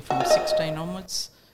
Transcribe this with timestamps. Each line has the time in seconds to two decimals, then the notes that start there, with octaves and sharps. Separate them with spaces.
0.10 F#4
0.20 F4
0.30 D#5